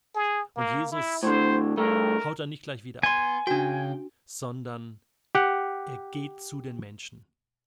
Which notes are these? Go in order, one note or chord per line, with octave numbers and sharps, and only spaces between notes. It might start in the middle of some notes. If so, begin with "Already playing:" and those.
G#4
A#3
E4
A2 D3 C5
G2 A3 A#4
B3 G#5 C6
C#3 D4 F#4 G5
G4 F#5